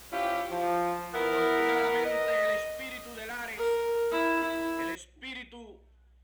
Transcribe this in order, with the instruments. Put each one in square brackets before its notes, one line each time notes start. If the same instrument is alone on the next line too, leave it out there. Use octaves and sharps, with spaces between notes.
[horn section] F3 C#4 E4 F4 G4
F3
E3 B3 E4 A#4
D#5
[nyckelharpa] A#4
E4
E4